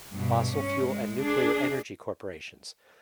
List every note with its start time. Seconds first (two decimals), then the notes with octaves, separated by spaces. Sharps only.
0.12 G2 B2
0.55 C#4
0.84 G#3
1.20 D4 G#4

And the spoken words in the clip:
fossil fuel and nuclear energy corporations,